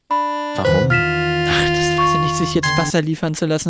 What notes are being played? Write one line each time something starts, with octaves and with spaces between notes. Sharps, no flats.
D4 B5
E2 D#3 B4 C5
F4 F6 B6 E7
C#6
D3 B3 G5 C6 G#6